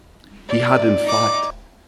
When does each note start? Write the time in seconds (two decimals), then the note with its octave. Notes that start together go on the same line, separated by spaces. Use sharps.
0.49 D5
1.04 D#4 D6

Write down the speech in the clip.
he had, in fact,